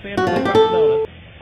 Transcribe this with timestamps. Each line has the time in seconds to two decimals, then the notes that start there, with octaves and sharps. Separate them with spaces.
0.17 F#4
0.27 F3
0.36 C4
0.45 G4
0.55 A4